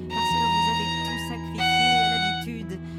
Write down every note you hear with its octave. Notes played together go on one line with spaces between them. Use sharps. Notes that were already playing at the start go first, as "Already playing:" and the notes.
A#5
F#5